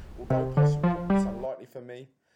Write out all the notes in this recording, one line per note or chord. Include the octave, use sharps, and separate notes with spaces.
C3
D3
F3
G3